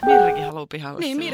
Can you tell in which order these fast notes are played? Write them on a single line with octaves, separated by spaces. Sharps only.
G5 G#4 F#5